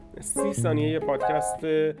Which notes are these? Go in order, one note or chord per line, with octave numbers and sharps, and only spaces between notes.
C#4 G#4 C5 C#5
A#2
G#4
C5 D#5 F#5 G#5